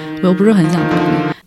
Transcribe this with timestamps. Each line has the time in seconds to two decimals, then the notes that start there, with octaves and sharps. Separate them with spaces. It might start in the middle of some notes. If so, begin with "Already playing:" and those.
Already playing: D#3
0.64 F3
0.78 D#3
0.91 D3 F3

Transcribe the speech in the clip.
我又不是很想锻炼。